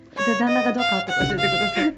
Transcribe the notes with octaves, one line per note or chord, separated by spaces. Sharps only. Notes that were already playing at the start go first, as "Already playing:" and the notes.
C#5
D#5
F5
F#5
F5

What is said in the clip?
で旦那がどう変わったか教えてください。